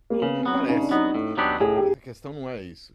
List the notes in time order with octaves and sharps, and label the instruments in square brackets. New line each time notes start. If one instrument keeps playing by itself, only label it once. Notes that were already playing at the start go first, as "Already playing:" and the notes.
[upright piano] A#3
[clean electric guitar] C#3 [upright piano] B3
[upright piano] C4
[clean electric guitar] F#3 B3
[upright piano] C#4
[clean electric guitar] C#3 [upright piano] D#4
[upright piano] D4
[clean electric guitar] F#3 B3 [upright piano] D#4
[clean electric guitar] A2
F#3 B3 D4 G4
[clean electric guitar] A2 [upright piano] G#4
[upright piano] G4